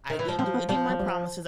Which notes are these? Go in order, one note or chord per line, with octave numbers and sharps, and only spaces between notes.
D#3
E3
F3
F3 C4
B3
F3 G3
F#3
G3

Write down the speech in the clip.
I didn't do any of my promises.